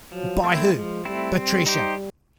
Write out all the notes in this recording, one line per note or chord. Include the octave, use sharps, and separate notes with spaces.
F3 F#3
A3 C4 E4
F3 G#3
G3 A3 C4 E4
C4
D#4 G4 C5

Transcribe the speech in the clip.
by who? Patricia.